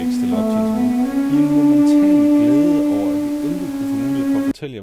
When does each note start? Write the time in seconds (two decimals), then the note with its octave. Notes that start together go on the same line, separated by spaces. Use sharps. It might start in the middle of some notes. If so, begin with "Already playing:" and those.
Already playing: B3
0.32 A3
0.76 B3
1.05 C#4
1.34 D4
3.39 C#4